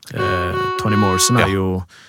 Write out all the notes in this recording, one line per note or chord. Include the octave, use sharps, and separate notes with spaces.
F#4
F#4
F#4